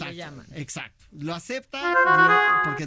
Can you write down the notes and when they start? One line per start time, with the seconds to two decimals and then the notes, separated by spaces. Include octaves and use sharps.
1.83 F4
1.95 C5
2.06 F#4
2.17 F#4
2.29 G#4